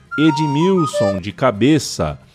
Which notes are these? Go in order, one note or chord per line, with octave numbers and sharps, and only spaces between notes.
F6
A#5
B5
D#6
D5